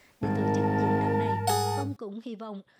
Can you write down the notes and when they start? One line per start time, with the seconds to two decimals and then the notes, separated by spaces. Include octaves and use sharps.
0.23 G#1 G#2 G3 A#4 A5
1.48 G#4 F#5